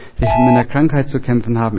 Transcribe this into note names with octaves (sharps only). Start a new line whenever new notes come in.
E5 G#5 A5